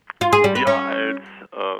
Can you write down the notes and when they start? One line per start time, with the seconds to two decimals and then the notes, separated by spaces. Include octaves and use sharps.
0.21 F4
0.33 G#4
0.44 G3
0.55 B4
0.67 C#4